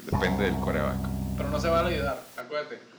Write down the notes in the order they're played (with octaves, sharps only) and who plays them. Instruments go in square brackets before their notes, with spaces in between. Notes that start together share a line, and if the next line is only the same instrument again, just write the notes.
[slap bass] C2 F#2 B2